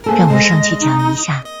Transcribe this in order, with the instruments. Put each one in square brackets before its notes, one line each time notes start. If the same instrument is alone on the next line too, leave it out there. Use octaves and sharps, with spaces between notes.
[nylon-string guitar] A#3 G#4 A4
[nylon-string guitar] G#3 [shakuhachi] D#5
[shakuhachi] D#4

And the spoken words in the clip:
让我上去讲一下。